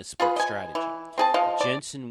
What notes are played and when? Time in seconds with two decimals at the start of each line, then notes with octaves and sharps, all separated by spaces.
0.20 F4 G#4 B4
0.36 D#5 G#5
0.75 E3
1.18 C4 G#4 A5
1.34 F3 D#5 F5
1.61 D5